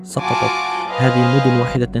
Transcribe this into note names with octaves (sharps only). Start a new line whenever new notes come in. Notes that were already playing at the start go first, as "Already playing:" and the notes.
F4 F#4 G#5 A5 D6
B4 C5 D#5 F5 G#5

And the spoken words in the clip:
سقطت هذه المدن واحدة